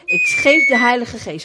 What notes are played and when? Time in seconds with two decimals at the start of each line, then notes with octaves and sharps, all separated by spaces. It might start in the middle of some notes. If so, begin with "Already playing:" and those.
0.08 D#7
0.26 D7
0.45 C#7
0.72 B6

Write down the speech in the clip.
Ik geef de Heilige Geest.